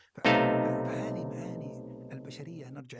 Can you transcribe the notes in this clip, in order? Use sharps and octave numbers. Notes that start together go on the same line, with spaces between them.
B1 C3 A3 D#4 F5 A5